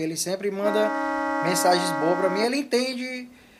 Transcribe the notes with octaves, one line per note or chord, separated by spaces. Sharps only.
C#4 D#4